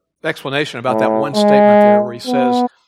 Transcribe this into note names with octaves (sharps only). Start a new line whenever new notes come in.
A2
G#3
B3